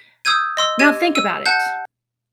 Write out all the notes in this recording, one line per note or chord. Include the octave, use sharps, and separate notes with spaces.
D#6 E6 G6 G#6 D#7
D#5 C6 E6
G4 D#5 G#6 D#7
E6 D#7
F#5 A5 F#6 G6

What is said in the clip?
Now think about it.